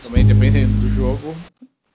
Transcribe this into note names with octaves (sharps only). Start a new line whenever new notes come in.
G#1 C#4